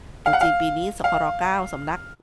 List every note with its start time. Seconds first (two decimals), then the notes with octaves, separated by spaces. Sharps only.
0.26 F5
0.33 F#5
0.41 F5
1.04 F5